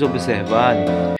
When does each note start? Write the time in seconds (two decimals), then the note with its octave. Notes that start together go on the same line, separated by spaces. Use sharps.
0.04 F2 F3
0.46 A3 D4 F#4
0.87 F2 F3